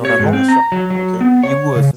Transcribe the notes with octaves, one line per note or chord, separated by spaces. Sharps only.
C#5
G#2
C4
A#5
F#3
F#3
B3
C#5
C#3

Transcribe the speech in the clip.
en Oui, oui, avant bien sûr. Ok. et où ce